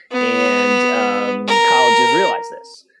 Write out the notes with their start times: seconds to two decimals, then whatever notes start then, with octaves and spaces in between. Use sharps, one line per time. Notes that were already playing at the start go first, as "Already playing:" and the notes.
0.12 B3
1.48 A#4